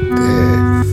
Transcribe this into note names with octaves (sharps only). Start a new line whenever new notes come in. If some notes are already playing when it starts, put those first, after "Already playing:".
B3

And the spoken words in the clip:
é,